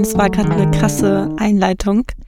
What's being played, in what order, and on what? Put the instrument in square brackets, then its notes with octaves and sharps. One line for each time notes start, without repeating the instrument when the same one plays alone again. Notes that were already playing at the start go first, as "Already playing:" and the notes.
Already playing: [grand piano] A3
[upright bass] F3 [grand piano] F#3
[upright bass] D#3 [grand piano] G#3
[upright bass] E3
D#3
[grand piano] D4
[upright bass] D3
[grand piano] D#3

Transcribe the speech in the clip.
Es war gerade eine krasse Einleitung.